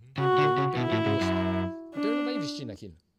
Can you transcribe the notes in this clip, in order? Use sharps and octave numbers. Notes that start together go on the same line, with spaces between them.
C#3 F#4
D3
C#3
B2 E4
A2
G#2
F#2
D4